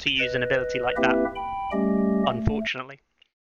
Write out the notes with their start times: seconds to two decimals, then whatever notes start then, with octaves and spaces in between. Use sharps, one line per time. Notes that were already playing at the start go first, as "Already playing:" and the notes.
0.20 B4 D#5
0.97 A#3 C4 E4 G4 B4 E5
1.36 G5 B5
1.72 G3 A3 C#4 G4 D#5
2.29 A3